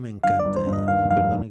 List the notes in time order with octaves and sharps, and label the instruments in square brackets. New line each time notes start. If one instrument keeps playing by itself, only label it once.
[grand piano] G1 [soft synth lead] F5
[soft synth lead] D5
[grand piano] G1
[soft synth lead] C5
[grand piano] G2
[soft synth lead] D#5
[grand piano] D#2 [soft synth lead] F5
[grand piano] F1 [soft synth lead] F5